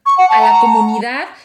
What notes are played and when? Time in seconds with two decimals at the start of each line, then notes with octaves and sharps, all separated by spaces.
0.06 C#6
0.18 F#5
0.29 A5
0.41 A#5